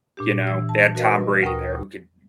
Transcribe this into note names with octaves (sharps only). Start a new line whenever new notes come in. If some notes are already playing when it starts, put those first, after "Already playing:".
A#2 D4 G4
E3 E6
A5
F#4 A#4 B4 D#5 F5
D2 A#4 G5 A#5 C#6 D#6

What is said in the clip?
You know, they had Tom Brady there who could